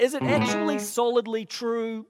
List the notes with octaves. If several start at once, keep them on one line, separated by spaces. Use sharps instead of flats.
C3
A#2
A2
B3
G#3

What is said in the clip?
Is it actually solidly true?